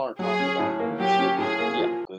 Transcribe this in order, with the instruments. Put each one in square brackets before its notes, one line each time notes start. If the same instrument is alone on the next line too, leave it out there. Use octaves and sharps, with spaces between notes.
[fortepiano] F#3 [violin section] G#4
[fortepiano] C#4
A2
A#3
[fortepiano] F#3 [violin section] G4
[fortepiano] C#4
[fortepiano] A2 [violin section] G#4
[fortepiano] A#3
F3